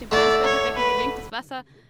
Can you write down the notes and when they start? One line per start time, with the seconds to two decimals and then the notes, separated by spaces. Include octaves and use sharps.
0.11 D3 A3 E4 A4 D5
0.44 C#5
0.76 B4